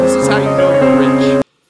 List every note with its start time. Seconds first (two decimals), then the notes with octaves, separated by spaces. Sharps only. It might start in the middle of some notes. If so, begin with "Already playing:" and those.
Already playing: F2 G#3 A#3 C4 G#4 A#4 C5 C#5
0.22 C#3
0.46 D#5
0.58 C#3 C#4 C#5
0.74 C#5
0.81 C4 C5
0.94 C#3
1.06 G#4
1.21 G#4